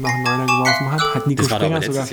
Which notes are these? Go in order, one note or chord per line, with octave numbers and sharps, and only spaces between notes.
G#5 A#6 C7
A5 D6 G#6
G#5 C#6 D6 E7
E5 F5 C6 F#6 B6 C#7
A4 G5 D6 E6 F#6